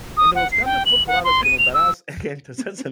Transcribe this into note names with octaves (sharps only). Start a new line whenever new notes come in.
D#6
F#5
C7
G5
F#7
F#5
C6
D#7
F7
E6